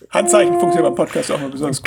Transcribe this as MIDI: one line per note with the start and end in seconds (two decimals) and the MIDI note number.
0.20 0.96 65